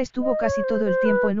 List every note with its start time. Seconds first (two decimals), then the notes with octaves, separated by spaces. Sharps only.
0.22 D#5
0.43 C#5
0.64 C5
0.85 C5
1.05 B4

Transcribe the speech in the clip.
estuvo casi todo el tiempo en